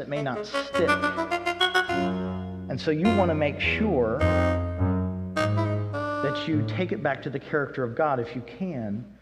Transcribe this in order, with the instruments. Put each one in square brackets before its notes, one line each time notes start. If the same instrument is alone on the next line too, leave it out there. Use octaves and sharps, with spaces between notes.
[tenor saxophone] A3
G#3
C#4
[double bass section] F#2 [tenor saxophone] C#4
[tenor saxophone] D4
D4
E4
F4
F4
F#4
F#4
[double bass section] F#2 [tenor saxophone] F4
[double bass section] F#2 [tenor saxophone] F4
[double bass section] E2
[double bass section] F2 [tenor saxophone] D#4
[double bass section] F#2
[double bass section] G#2 [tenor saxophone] D#4
[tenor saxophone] E4
D#4
D4
[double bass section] A2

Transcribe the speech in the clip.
It may not stick. And so you want to make sure that you take it back to the character of God if you can,